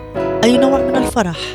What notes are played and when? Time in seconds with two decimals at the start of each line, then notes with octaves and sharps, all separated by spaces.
0.15 C#3 F#3 C#4 E4
0.53 C#3 F#3 C#4 E4
0.93 D#3 G#3 B3 D#4